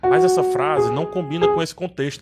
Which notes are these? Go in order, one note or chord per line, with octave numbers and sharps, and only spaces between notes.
F#4
G#4
G#4